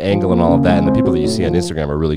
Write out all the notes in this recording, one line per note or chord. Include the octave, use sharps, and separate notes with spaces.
F3
A#3
C#3
G#3
C4
F#3
A2
F3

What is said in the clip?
angle and all of that and the people that you see on instagram are really